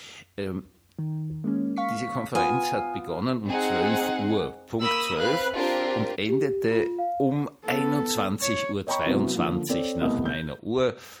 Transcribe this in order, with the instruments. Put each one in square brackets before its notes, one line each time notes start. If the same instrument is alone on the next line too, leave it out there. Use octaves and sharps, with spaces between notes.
[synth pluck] D#3
G#3 A#3 C#4
F5 C#6 B6
[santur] B3 F4 [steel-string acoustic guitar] G#5
[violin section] C4 D#4 G#4 F#5
A#3 A#4 B5 D#6 E6
C4 B4 F5 F#6
C4 D4 F4 G4 A#4
[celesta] G4
F4
F5
[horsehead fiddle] B3 A4
C#5
[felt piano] C#5 D#5 G5 A#5 B5 C#6
C3 F#3 B3 C#4 E4 F#4
D3 F3 A#3
C4 A4 C#5 D5
C2 B2 A3 B3 D#5 D#6
G6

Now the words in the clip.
Ähm, diese Konferenz hat begonnen um 12 Uhr, Punkt 12, und endete um 21.22 Uhr nach meiner Uhr